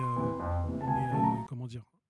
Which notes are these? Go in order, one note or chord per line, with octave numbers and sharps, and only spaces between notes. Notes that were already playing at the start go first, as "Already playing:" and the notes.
Already playing: C6
C3 E3
F2
C3 E3
A5
C#2 G#5
G#5
C#3 F#3 A3 A5
A#5